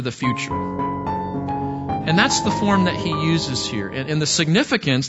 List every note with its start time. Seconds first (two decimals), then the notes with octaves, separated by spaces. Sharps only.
0.23 C#3 C6
0.50 F#1 B5
0.78 C#3 B5
1.06 F#1 A5
1.34 C#3
1.48 G#5
1.61 C#3
1.89 G#1 G5
2.09 G#5
2.16 E3
2.30 A5
2.44 G#1
2.50 A#5
2.71 G#2 B5
2.98 G3
3.12 D6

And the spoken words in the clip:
the future. And that's the form that he uses here. And, and the significance,